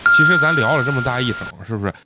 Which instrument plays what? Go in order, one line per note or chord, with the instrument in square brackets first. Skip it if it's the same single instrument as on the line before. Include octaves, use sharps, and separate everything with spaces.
[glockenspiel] F6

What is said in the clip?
其实咱聊了这么大一整，是不是？